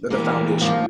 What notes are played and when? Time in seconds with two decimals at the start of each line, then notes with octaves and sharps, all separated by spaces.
0.10 A#2 E3 A#3 G4 G#4 A#4
0.62 F3 A#3 D#4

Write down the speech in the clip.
They're the foundation. You